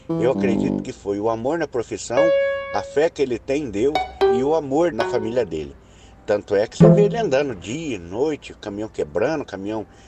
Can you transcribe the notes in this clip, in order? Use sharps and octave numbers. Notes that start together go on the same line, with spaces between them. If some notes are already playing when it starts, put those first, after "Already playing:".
E3
G2
G1
C#5
F#5
G4
F#3
E3 F3 G#3 F4 C5 E5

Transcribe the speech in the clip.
eu acredito que foi o amor na profissão, a fé que ele tem em Deus e o amor na família dele. Tanto é que você vê ele andando dia e noite, caminhão quebrando, caminhão.